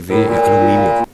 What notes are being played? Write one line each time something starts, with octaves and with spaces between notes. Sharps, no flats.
A2 A#4
A#2 G5
A#4
F4
F5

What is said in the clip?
vê, é alumínio,